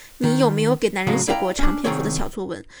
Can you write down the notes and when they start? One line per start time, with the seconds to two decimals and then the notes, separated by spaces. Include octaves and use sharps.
0.24 D#3
1.07 A2 C#3 F#3 G#3 F5
1.28 E4 D5 F5 G5 A#5
1.59 C#4 D4
1.84 C2 G2 D#3 C4 G#4 C#5